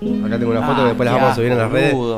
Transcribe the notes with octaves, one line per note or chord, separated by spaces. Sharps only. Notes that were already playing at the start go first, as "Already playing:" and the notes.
G#3 B3